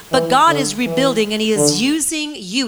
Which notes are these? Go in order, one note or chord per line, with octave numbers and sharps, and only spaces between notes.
E3
D3
E3
D3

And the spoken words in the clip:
But God is rebuilding and He is using you.